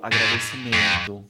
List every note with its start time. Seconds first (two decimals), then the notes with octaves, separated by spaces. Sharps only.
0.12 G#2
0.73 F2